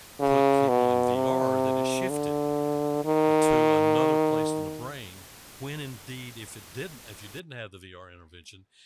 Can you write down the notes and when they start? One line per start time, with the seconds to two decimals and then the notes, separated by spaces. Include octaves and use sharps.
0.20 C#3
0.69 B2
1.15 C3
2.10 D3
3.05 D#3